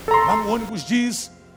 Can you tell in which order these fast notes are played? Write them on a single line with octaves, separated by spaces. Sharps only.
A4 A#5 C6